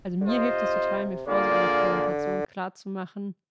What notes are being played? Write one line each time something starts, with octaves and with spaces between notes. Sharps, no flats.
D3
C3 F4 C5 D#5
D3 A#3 F4 G#4 D5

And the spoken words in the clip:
Also mir hilft es total, mir vor so einer Präsentation klarzumachen,